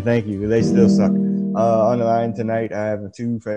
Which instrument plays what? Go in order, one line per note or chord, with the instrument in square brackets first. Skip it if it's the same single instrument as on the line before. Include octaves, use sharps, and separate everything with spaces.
[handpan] D#3 G3 A#3 E4